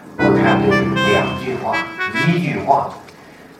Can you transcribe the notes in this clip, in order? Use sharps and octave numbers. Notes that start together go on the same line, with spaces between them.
D2 C3 E3 G3 B4
C5
D5
C5
E4
F#4
E4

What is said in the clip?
我看就是两句话，一句话，